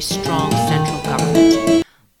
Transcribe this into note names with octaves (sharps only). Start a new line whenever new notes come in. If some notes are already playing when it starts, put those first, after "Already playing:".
G3
C#3
G3
A#2
D#3
B4
D2
E2
E4
C#5
E4